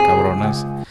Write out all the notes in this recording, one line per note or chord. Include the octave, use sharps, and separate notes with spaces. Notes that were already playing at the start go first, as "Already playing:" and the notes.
Already playing: C3 G#4
C#2
C#2